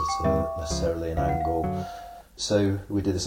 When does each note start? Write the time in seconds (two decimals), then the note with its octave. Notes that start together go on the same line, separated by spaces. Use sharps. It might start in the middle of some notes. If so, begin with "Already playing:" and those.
Already playing: C#6 D6
0.09 G5
0.24 G2 D3 G3 C4 E5
0.70 C#2 C#3 F3
1.17 C#2 C#3 F3 F5
1.29 F#5
1.41 F5
1.64 F#2 D3 F#3